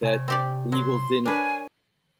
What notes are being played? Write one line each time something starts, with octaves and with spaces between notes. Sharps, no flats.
C3 G#5
C4 G4 D5
F#3 C6
D4 A#4 B4 C#5 G#5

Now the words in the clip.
that the Eagles didn't.